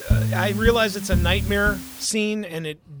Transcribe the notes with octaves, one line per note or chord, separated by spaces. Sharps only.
A2
G3
D1
C4